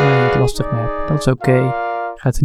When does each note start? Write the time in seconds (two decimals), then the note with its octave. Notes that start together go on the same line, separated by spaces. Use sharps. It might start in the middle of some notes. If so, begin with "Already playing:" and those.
Already playing: F#4 G#4 B4 D5 F5
0.55 D#4 G#4 D5
1.42 F4 A#4 D5 F5